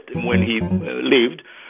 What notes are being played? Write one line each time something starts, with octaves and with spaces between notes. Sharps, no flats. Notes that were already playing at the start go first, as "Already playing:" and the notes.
E3
F3
F#2 F#3
F2 F3
F#2 F#3
E3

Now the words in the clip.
when he uh, lived.